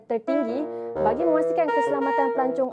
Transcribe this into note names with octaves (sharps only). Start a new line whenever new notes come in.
E4
A#2
D#2
E3
A#4
C#3
A#4
E3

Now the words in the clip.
tertinggi bagi memastikan keselamatan pelancong